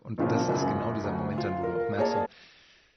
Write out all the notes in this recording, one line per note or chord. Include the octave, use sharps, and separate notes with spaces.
G#1 A#2 C#3 F3
C#2 F#2
D2
F4
A#4
A#3 G#4 C#5 A5